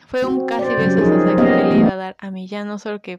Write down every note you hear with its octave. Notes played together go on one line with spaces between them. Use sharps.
C4 F#4
C5 D5
C#3 F#3 G3
F3 D#4 G#4 A#4
A#3 B3 C#4 G4 D#5 F5
E3 G#3 A3 B3